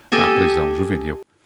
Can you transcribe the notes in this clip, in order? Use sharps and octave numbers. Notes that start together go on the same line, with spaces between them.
G4 A4 D#5 G#5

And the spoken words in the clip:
à prisão juvenil